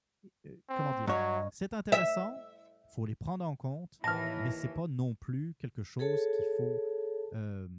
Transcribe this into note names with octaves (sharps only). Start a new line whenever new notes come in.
C4
G2 F#3 C#5 D#5
E5
D#2 A2 E3 A5 F6 A#6
G#4 A4 C#5 A5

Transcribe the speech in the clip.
Euh, comment dire C'est intéressant, il faut les prendre en compte, mais c'est pas non plus quelque chose qu'il faut.